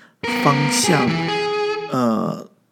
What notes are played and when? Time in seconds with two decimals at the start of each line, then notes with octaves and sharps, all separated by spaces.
0.24 B3 A#4
0.84 G4 G#4
1.07 E3 E4
1.28 G#4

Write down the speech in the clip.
方向，呃